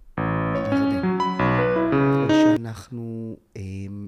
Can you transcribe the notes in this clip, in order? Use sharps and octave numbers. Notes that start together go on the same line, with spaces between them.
A1
C#5
C#4
F#3
B5
B1
B4
E4
C#3
D#4